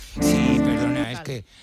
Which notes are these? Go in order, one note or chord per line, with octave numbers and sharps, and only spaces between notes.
D2 D3 F3 A3 C4 D4
D4